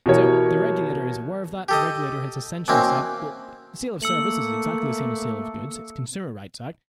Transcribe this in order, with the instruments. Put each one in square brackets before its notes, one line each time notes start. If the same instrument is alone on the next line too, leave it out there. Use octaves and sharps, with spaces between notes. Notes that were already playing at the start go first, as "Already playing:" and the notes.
[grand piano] B2 E3 G4 A#4 C#5
[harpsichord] G4 A4 D#5
B2 E3 A#3 C4 C#4
[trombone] A3 [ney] A#3 [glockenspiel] E6 C#7 F#7